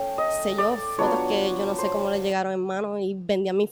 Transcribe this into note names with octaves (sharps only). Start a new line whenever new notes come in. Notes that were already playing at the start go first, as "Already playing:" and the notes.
Already playing: A3 C#4 G5
D#5
D5
F#3 B3 D4 F4 C#5
C5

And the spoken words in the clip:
sé yo, fotos que yo no sé cómo les llegaron en mano y vendían mis